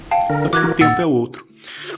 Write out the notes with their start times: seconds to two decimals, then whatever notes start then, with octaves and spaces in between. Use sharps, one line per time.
0.11 F5 G5 A5
0.30 D3 A#4
0.53 E3 F#4 A#4 D6 F#6 G#6
0.81 A#2 F#5 E6 A6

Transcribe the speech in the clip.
Então, o tempo é outro.